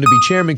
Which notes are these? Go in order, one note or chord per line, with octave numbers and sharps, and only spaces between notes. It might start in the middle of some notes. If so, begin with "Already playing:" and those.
D#6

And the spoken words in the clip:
to be Chairman